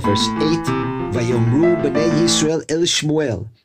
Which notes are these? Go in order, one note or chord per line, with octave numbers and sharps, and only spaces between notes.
A2 B5
A2
E3
E3
C3
C3
F3
F3
A2
A2
F3 E5
F3
A2 D5
A2
E3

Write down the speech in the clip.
Verse 8, Vayomru b'nei Yisrael el Shmuel.